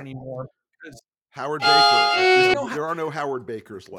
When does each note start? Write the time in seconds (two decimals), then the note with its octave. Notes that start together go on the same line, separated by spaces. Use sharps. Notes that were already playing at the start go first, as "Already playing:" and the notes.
1.61 G#4 F5
2.15 F#4